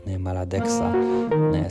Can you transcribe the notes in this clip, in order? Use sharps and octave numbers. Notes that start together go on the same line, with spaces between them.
A#3
F#4
D#3 A#4